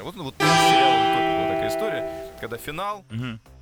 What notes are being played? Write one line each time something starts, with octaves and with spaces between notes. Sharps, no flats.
E3 E4 G4